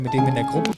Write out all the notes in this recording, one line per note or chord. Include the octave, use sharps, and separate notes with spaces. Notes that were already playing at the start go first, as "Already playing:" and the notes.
A5
C#3 G#5
A3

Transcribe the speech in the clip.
mit dem in der Gruppe,